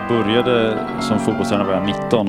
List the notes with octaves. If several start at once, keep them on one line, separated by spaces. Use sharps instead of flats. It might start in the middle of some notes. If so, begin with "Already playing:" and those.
Already playing: G3 B3 E4 G4 C5 D#5
E5
E5
C#3 F#3 A#3 E5
E5
F5
G5
F5
E5
D#5
D3 G3 C4 D5
D5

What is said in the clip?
började som fotbollstränare var jag 19